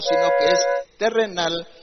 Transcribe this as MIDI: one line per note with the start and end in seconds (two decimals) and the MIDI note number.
0.04 0.77 71
0.04 0.77 73
0.04 0.77 77